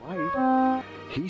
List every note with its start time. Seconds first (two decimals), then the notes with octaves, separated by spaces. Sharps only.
0.15 C#5
0.36 C4